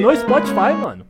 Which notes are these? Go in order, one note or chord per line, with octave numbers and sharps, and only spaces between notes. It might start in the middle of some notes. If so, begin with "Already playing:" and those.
Already playing: B3
A#3 A#4
G#3 B4
C#4 C#5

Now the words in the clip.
no Spotify, mano.